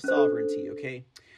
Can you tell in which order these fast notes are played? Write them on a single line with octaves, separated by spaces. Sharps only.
C#4 C5 D4 A4